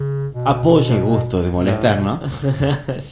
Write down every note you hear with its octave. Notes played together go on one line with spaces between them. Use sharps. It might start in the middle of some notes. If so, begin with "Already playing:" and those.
Already playing: C#3
B2
G#2
A2
B2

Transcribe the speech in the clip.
apoyan Qué gusto de molestar no